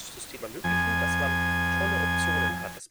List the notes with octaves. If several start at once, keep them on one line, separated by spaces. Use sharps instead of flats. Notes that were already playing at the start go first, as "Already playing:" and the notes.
F2 G#5